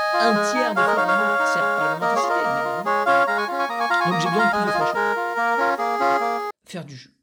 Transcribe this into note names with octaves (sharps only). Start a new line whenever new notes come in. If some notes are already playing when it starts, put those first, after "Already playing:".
Already playing: D#5 G#5
F4
G#3
D#4
G#3 C#5 F5
A#4 D#5
D#4 C#5 F5
C#5 F5
G#3
D#4
G#3
D#4
A#3 A#4 D#5
G#4 C#5
F4
A#4 D#5
A#3
F4
G#3 G#4 C#5
C#4 F4 C#5 F5
G#3 F5 A#5
G#5 C#6
C#4 F4
G#5 C#6
A#3 A#5 D#6
G#5 C#6
F4 F5 A#5
G#5 C#6
A#3 A#5 D#6
G#5 C#6
F4
F5 A#5
G#3 D#5 G#5
D#5 G#5
F4
A#4 D#5
G#3 A#4
F4
A#3
C#4 F4
A#3 G#4
C#4 F4
A#3